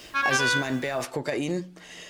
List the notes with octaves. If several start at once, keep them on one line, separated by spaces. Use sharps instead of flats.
C#4
C#5
G4
B4